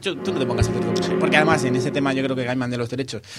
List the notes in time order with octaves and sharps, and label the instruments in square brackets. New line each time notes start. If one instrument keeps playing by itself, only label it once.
[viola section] F3 F#3 G#3 C4 D4 F4